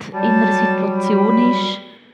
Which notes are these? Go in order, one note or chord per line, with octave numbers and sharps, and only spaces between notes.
F#3 G3 A5
B5